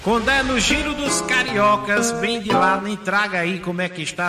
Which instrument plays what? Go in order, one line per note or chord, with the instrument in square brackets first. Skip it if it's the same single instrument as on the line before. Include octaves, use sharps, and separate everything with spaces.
[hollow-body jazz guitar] D4
F3 G#3 D4 E4
C3
A#3
C4 D4 A4 D5 B5